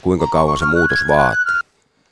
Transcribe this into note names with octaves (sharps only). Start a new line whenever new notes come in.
A#5
C#6
C#6
F6
F#6
G#6
G#6
F#6
F#6
F6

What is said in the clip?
kuinka kauan se muutos vaatii.